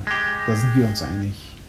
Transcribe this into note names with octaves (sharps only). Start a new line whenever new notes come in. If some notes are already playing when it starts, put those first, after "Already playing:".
G#3 G4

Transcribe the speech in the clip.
da sind wir uns einig.